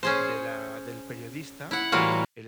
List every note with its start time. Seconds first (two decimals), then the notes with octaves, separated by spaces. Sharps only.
0.03 C#4 G#4 C5
1.71 E4 F#5
1.92 A2 E3 G3 A#3 F4 F#4